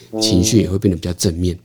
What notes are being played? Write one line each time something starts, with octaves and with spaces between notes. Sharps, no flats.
A2